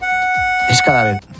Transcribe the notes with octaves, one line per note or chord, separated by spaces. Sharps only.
F#5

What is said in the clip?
es cada vez